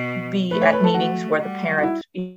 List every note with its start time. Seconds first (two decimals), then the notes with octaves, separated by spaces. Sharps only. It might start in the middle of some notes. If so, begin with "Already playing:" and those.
Already playing: B2
0.51 A3 B4
0.62 C#5
0.73 B4
0.84 A4
0.94 A3 F#4
1.39 G3
1.78 F#4
1.83 E4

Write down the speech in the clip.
be at meetings where the parent